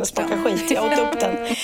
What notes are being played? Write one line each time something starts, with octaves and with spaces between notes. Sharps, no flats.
E4
D4
A#3